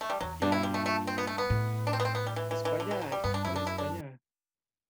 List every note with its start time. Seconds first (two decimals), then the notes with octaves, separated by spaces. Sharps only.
0.01 A3
0.10 G3
0.21 E2 F#3
0.42 G2 D4
0.52 E4
0.63 G3
0.74 A3
0.86 A3
1.07 C4
1.18 B3
1.27 A3
1.38 B3
1.50 A2
1.87 D4
1.93 C4
2.00 B3
2.05 C4
2.15 B3
2.27 G3
2.36 E3
2.51 E3
2.65 E3
2.80 D3
2.91 E3
3.02 F#3
3.12 G3
3.24 G2 B3
3.34 D4
3.45 F#2 E4
3.56 D4
3.67 E4
3.78 D4